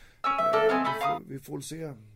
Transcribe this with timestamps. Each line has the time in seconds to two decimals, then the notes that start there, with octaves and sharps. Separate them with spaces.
0.24 C#4 G#5 E6
0.38 E5
0.53 A#3 D4 A4
0.69 B3 C4 D#5 G#5
0.85 A3 G#5 B5 G6
1.01 F5 A#5 D6 D#6